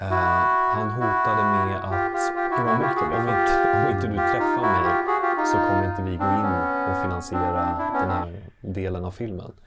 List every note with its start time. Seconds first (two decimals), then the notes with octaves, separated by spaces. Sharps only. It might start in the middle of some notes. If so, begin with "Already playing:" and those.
0.10 E4 F#4
1.00 E4 F#4
1.91 F4 G4
2.13 F4 G4
2.36 F4 G4
2.51 E4 F#4
2.66 E4 F#4
2.81 F4 G4
2.96 F#4 G#4
3.11 F4 G4
3.26 F4 G4
4.17 F4 G4
4.39 D#4 F4
4.62 E4 F#4
4.84 F4 G4
5.07 F#4 G#4
5.22 F4 G4
5.37 D#4 F4
6.19 C4 D4
6.42 B3 C#4
7.33 C4 D4
7.55 C4 D4
7.78 D4 E4
7.93 B3 C#4
8.08 C4 D4